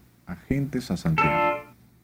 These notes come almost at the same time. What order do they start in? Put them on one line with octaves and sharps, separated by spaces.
A4 D4 F4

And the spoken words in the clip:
agentes a Santiago.